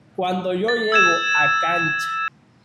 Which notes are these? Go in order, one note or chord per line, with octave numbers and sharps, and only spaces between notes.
A6
E6 G#6 E7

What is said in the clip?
Cuando yo llego a cancha